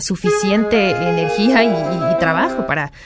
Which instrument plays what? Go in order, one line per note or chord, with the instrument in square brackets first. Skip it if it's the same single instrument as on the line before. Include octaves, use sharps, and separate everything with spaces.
[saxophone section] G#4
G#4
G#3
F4
G#4
G#4
A#2
A#2
E4
G3
C4
E4
C4
C3
C3